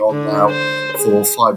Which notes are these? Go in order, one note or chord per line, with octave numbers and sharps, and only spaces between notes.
D3
C5
G#4